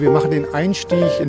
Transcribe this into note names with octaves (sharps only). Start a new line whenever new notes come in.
G4 A#4
C5
D5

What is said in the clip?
wir machen den Einstieg in